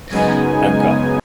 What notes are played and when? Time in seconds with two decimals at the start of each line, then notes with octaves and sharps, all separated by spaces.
0.11 F#2 C#3 G#3 B3 D#4 G#5
0.71 G#5